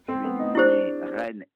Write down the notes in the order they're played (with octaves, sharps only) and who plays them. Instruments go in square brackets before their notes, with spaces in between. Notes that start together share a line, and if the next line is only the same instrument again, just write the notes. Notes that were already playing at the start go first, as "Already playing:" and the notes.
[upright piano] C4
B3
D#4
[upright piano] D4 [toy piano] E4 G4 C5